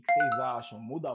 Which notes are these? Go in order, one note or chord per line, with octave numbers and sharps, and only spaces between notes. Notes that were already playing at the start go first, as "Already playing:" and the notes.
F5
F#6
E6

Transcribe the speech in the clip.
que vocês acham? Muda